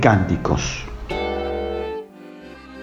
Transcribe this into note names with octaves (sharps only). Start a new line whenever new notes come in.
C5
C#2 G3 D4 A4 F#5